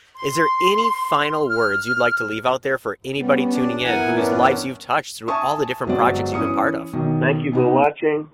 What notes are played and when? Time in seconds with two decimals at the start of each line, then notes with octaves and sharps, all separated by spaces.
0.16 C6
1.47 F6
3.19 G3 B3 C#4
3.52 D4
3.84 E3 B3 A#4 F#5 G#5
4.17 G2 B3 C#4 D4 A#4
5.28 E5 G#5 A5 C#6 D#6
5.87 G1 F#3 G#3 C4 D5
6.34 E3 C#4 D#6 C#7
6.93 B1 D#3
7.52 C3 B3 D#4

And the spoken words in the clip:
Is there any final words you'd like to leave out there for anybody tuning in whose lives you've touched through all the different projects you've been part of? Thank you for watching.